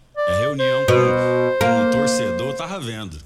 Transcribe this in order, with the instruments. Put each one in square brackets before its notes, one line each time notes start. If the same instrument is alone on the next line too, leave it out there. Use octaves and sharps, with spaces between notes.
[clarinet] D5
C5
[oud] B2
A#3